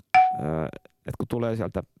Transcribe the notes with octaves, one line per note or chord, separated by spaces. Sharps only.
F#5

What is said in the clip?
että kun tulee sieltä